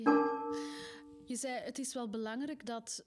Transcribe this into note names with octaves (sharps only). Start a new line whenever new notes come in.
D4 A#4 A5 D6